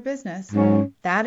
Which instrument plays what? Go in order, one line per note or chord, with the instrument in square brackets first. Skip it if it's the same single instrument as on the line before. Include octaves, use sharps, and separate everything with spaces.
[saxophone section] G#2 F#3 C#4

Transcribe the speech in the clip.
business, that